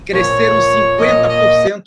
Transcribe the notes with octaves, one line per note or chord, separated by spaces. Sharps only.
A#2 F3 A#3 C#5
A#2 F3 A#3 D#5
D#5